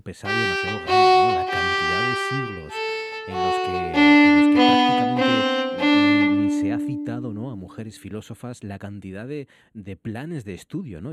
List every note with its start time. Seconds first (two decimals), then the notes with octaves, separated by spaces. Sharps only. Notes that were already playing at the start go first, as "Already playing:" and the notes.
0.26 G4
0.87 F#4
1.48 G4
2.71 A4
3.32 F#4
3.95 D4
4.56 B3
5.17 C4
5.79 D4